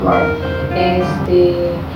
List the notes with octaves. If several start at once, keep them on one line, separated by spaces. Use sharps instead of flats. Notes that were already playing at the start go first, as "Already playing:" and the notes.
Already playing: G#1 G2 D#3
A#4
C5
F4
F1 D#2 D3 G3 G4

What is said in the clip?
Claro. Este,